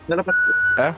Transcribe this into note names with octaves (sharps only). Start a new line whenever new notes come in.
F#6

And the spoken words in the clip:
Nella parte... Eh?